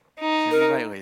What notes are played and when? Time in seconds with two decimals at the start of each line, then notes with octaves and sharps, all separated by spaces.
0.19 D#4
0.51 A#4